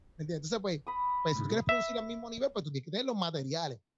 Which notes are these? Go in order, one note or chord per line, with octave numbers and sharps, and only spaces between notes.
B5 D#6
E5